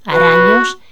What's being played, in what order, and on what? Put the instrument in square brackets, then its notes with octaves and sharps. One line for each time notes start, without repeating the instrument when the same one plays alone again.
[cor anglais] F#4 [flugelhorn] B4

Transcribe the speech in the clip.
araños